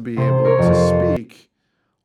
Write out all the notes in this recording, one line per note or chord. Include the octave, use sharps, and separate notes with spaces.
C3 C5
A#4 C#5
F2
C5